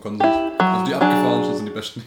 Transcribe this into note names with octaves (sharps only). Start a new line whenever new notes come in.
E4 G4
F#3
F#3 D4 G#4